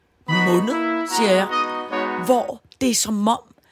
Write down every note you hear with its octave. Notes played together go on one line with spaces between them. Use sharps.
B3 D#4 F#4 B5
A#3 E4
G#3 B3 F#4 A#5
B3 D#4 F#4 D#5
G#3 B3 D#4 F#4 C#5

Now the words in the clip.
måned, siger jeg, hvor det er som om,